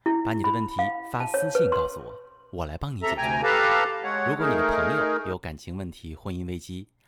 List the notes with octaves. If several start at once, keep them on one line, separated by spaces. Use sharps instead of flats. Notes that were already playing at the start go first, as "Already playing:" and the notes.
E4
B5
F5
A5
C#5
B4
C6
C3 A4 E5 A#5
D2 C3 G5 G#5 A#5
G4 A4 B4 F5 A5 A#5
G#3 C#5 F#5
A3 D#4 G#4 A#4